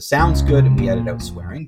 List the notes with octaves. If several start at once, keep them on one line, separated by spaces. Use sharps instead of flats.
C#2
C3
A#2
F2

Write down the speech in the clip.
sound's good and we edit out swearing.